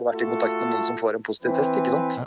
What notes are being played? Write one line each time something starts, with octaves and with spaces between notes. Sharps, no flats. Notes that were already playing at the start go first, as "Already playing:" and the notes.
A3 F4 F#4 A4
E3 C4 B4